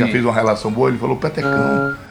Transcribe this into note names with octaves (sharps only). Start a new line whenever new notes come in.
C#3 F6